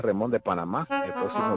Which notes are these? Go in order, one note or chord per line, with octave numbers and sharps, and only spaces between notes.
C#4
B3
G#3
A3